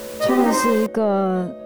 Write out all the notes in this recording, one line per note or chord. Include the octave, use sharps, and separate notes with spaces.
D#5
G4
C4
D#4
C5